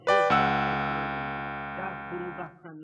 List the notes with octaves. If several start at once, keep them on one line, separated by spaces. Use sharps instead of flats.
B4 D5 G5
C#2 F#5 E6